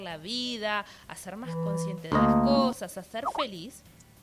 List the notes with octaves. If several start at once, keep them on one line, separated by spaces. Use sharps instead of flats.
E3
D2 A#3 D#5